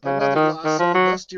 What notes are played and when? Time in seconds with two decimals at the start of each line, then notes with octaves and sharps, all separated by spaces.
0.05 C#3
0.20 C#3
0.35 D#3
0.65 D#3
0.79 F3
0.94 F#3